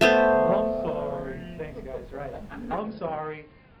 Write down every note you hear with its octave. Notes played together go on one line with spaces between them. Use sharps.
A3 B3 C5